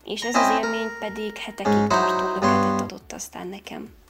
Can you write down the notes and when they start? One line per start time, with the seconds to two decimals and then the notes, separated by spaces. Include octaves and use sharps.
0.22 A#5
0.34 C4 C#4 E4 D#5 E5 G5
0.63 A#4
1.65 G#2 C#4
1.91 F#3 D#4 E4 C5 F#5
2.42 G2 B3 C#5 C6